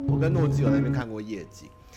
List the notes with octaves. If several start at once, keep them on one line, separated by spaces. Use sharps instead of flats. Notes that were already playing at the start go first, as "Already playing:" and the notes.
Already playing: C#4
C#3
D2
C#3
D2
C#3 C#4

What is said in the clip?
我跟诺基有在那边看过夜景。